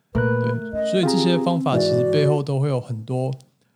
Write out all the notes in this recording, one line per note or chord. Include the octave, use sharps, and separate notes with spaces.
A#2 A3 A#4 B4 F#6
C#4 D#5
C4 F4 G4 G#4 A#5
G#2 E3 F#4 D5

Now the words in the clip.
对，所以这些方法其实背后都会有很多，